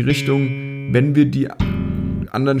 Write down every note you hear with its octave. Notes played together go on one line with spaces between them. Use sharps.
C#3
D1 F2 G3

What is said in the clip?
Richtung, wenn wir die anderen